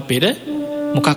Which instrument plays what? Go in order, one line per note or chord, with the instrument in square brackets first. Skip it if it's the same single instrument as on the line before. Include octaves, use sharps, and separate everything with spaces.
[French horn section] D4